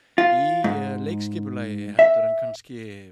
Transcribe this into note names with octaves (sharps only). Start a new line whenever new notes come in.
F4
G#2
E5